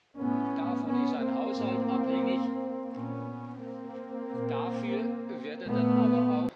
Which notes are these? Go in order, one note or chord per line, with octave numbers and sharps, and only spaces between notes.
A2 B3 C#4
B3 C#4
A#3 C4
A2
A#2 B3 C#4
A#3 C4
A#2
A#2 A3 B3